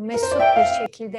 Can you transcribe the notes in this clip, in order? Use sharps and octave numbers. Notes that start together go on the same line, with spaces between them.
A#4
C5
D5
E5 G5
F5